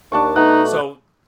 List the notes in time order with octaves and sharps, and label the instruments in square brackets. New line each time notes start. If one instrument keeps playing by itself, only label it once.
[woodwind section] D#2 [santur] D4 A5 C#6
[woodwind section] B2 A3 [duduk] D#4 [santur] F#5